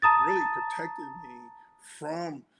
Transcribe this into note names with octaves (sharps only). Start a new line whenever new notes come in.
A5 A#5 D#6 A6